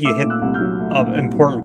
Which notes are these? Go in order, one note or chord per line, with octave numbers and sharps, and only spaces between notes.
A3 D6 E6
A#2
E6 F#6
C2
F6 G6
F#3
A3
A#2
C2
F#3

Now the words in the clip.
you hit an important